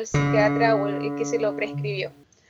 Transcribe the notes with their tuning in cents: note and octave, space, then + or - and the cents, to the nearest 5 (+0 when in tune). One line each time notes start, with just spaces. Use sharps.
D3 -45